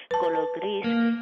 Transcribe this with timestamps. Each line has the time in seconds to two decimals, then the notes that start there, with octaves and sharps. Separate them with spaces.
0.11 B4 A5
0.84 A#3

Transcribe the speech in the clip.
color gris,